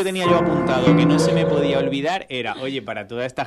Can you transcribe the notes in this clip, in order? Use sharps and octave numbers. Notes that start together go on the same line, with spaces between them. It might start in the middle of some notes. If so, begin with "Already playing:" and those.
D1 F3 C6
E3 D4 C5
A#4 B4 C#5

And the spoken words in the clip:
que tenía yo apuntado, que no se me podía olvidar, era, oye, para toda esta